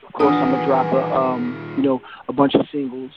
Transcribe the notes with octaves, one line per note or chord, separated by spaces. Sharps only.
A#2 D#3 E3 D4 G#4 F#5 D#6